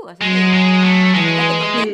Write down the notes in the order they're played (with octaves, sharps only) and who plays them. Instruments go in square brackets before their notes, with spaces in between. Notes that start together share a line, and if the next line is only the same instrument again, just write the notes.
[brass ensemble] F#3 [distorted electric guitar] G#3
[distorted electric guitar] G#3
A3
[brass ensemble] E3 [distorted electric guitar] G#3